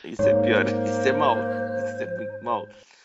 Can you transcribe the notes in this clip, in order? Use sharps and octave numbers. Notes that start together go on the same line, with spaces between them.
G#2 A#3 C5 C#5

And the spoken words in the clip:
isso é pior. Isso é mau. Isso é muito mau.